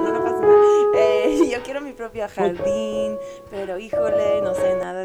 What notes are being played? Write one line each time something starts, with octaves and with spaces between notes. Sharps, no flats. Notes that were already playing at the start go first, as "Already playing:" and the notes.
Already playing: E4 F#4 A4
F#4
G#4
B4
C#5
C#5
D5
D5
D5
C#5
C#5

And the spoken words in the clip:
no, no pasa nada. Eh, yo quiero mi propio jardín, pero híjole, no sé nada